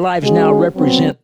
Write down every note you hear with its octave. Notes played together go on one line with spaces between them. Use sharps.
G#3 C#4 F#4 G#4
F#3 B3 C4